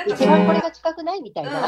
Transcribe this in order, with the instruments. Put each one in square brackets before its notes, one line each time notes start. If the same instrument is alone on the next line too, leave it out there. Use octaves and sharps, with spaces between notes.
[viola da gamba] F#3 G#3